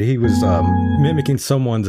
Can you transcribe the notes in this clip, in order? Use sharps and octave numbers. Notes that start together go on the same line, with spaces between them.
F#2 A3 B3 G#5